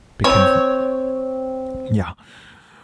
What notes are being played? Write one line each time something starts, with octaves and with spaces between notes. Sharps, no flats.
C4 C#5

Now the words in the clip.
bekämpfen. Ja.